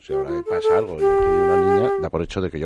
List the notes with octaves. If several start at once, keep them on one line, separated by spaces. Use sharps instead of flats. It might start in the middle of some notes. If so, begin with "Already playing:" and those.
G4
F4
A4
A4
G4